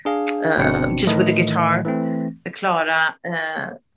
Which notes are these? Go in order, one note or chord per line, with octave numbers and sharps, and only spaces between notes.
D4 G#4 F5
G1 B2 C4 D4 C#7
A2 D#3 E3 A3 D#5
E3 A3 C4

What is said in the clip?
uh, just with the guitar clara uh,